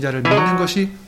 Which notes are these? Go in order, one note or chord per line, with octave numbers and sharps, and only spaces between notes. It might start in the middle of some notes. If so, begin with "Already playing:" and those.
E3
G#3
F#3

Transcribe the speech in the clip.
자를 믿는 것이